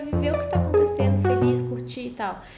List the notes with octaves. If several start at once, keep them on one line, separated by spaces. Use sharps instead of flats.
F2
D5
F2
G#4
G2
F#4
B2